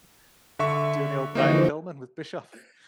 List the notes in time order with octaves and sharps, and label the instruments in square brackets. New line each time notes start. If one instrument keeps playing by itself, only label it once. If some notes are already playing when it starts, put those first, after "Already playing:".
[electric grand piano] D3 E5 C#6
[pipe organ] D3 E3 F3 [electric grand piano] A#3 D#4 F#4